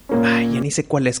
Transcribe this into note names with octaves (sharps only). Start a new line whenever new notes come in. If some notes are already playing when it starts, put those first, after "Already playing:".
A#2 A#3 C#4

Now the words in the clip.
Ay, ya ni sé cuál es.